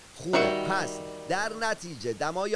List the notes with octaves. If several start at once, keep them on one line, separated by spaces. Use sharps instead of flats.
D#3 G3 F#4 E5